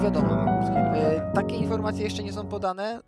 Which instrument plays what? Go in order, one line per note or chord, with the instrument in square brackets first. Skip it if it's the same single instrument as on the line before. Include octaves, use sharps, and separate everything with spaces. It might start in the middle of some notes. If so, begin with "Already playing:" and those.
Already playing: [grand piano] B1
A2 E3 G3
B1 F#5
A2 E3 G3 F5
F#2 D#5
C#3 F#3 A#3
F#2